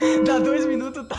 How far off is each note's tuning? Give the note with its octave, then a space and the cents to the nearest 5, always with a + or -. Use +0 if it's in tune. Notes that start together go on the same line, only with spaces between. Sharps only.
D#4 +30 C5 -25 B5 +40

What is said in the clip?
Dá dois minutos, tá?